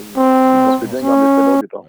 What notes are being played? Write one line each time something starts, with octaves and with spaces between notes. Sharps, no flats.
C4
C#4